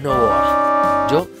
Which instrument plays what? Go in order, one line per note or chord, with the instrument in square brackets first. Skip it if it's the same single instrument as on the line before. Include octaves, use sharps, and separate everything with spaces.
[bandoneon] G3 A3 [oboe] D5
[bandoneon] C#4 D#4